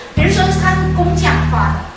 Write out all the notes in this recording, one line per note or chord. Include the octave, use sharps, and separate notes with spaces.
D#1 G3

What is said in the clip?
比如说它是工匠画的。